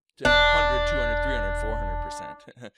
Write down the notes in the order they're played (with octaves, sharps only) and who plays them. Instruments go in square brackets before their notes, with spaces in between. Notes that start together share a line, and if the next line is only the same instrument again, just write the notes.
[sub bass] E1 [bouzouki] D4